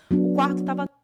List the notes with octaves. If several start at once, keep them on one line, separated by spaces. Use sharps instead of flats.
F#3 B3 D4